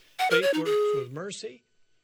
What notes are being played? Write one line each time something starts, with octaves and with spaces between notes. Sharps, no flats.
F#5
A#4
C#5
D#4
G#4